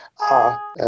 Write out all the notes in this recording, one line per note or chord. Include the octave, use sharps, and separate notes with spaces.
G#4